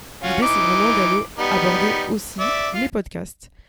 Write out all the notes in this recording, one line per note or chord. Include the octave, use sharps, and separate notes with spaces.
C#4 F4 F#4
E3 D#4 D6
G3 B3 D#4
D5 E5
F4 F5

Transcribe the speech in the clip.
l'idée c'est vraiment d'aller aborder aussi les podcasts